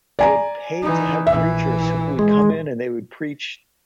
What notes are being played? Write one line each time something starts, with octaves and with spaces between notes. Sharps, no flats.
D5 G#5 A#5
E3 D#4
A#1 E3 E5
G#3